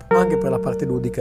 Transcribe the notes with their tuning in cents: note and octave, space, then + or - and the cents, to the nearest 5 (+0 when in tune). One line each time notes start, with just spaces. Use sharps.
F#3 +15 A#4 -25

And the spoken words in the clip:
Anche per la parte ludica